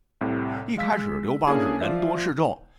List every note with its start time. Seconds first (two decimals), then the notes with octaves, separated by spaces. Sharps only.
0.21 C2 A2 C3
0.77 G#3 F5 E6 B6
0.92 G#3
1.47 A#3 C#4 D4 E4 G#4 A4
1.81 F3 F4 D5 E5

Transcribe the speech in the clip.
一开始刘邦是人多势众，